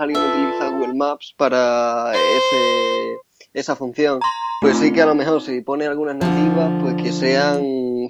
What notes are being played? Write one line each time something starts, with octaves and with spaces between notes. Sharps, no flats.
F4 A4 B4 D5 E5
C5
A#5 C6
A3 C4 D#4 F4
D#4
D3 F3